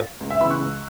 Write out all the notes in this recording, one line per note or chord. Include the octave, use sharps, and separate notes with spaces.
C#2
E5
C#3 E3 B3 B5 E6
C#6 F#6
C#2